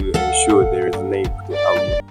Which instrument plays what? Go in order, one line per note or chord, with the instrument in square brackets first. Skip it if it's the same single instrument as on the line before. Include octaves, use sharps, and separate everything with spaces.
[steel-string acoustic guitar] A4 F5 F#5
[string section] D5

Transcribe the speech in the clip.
you ensure they resonate with your audience?